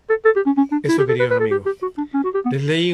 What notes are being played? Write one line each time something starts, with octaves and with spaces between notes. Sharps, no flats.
A4
A4
G4
C#4
C#4
D4
E4
G4
A4
B4
B4
A4
G4
G4
F#4
D4
C#4
F#4
G4
B3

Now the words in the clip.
Eso, queridos amigos. Les leí